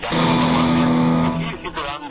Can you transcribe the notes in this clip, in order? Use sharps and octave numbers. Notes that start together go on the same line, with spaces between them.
E3 B3 D4 E4 A#4 C5